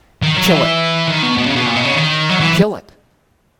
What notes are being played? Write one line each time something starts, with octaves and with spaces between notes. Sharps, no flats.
D#3
F#3
E3
D#3
B2
B2
C#3
B2
A#2
B2
C#3
D#3
F#3
E3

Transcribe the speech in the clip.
kill it. Kill it.